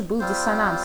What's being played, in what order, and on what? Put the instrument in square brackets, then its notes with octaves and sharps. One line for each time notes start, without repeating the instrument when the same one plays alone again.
[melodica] G3 C4 F4 C5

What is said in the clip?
был диссонанс